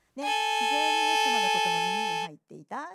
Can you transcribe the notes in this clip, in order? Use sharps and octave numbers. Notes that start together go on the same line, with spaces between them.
A4 G#5